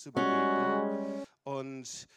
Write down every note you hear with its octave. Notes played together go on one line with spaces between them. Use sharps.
G3 G#3 C#4 F#4